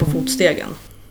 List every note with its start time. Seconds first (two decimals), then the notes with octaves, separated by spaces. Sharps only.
0.01 C#3
0.07 D3
0.13 C4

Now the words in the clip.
på fotstegen.